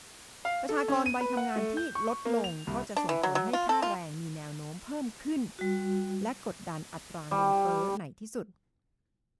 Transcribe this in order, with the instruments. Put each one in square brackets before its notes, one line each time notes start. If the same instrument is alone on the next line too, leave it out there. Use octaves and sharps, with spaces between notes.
[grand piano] F5
A4
C#4
D#7
B4
F#5
A3
G6
C#6
A#3
F7
C2
[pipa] D4
E3
F#3
F#3
F4
A4
F4
[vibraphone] G3 F#4
[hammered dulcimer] G3